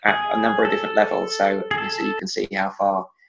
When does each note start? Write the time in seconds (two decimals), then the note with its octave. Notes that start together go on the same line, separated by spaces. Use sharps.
0.08 G#4
0.65 A4
1.71 G#4
1.78 A4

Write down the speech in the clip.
at, a number of different levels. So, so you can see how far